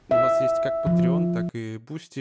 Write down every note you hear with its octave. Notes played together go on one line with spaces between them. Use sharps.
E5
F3